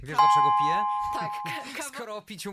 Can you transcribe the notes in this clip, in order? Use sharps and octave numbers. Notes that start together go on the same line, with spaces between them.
G#5 C6